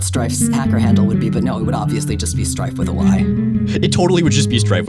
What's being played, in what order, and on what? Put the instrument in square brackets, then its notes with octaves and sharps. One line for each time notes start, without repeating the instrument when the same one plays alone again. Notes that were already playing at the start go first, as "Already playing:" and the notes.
Already playing: [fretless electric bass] F#2
D3 B3
D3 A#3
G2 A3
F#3
D3 G3
D3 F#3
F2
D3
D3
E2
C3
C3
E2 F#3
G3
B2
G#3
B2
A3
F#2 G#3
C#3
C#3
G#2 G#3
G#2